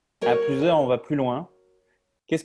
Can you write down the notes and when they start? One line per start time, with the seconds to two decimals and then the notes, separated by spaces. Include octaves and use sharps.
0.21 F#4 A#4 C#5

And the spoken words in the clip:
à plusieurs, on va plus loin. Qu'est-ce